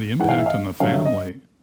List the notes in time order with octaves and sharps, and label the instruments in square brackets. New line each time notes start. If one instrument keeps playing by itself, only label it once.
[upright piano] G#2 E3 G#3 F#5
F5
E5
D#5 F5
G2 D3 F#3 F5
E5
D#5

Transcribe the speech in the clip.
the impact on the family.